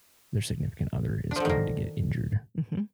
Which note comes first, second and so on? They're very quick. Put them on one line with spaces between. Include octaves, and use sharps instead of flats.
D4 F3 D3 D#3 A#3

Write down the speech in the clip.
their significant other is going to get injured, Mm-hmm.